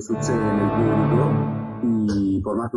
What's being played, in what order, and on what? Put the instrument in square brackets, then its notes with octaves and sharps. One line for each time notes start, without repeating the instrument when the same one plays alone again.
[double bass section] A1 G#2 D3 A3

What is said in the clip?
sucede en el público y por más que